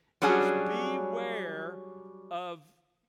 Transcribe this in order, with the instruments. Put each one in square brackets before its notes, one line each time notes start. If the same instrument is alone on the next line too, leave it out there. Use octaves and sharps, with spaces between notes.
[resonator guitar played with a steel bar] F#3 G3 C#4 D4 F#4 G#4